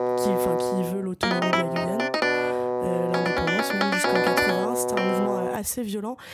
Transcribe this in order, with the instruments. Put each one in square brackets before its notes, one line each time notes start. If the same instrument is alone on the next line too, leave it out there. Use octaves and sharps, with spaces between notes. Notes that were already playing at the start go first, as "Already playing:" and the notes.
Already playing: [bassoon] B2
[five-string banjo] A#3
[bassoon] C3 [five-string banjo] B3
[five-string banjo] D#4
E4
D#4
D4
D#4
[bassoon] B2 [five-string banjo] D4
[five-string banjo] C#4
D4
C#4
D4
C#4
D4
C#4
D4
[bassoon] B2 [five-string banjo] C#4
[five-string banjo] D4
C#4
D4
C#4
C4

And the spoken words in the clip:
qui, enfin, qui veut l'autonomie de la Guyane euh, l'indépendance même jusqu'en 80. C'était un mouvement euh, assez violent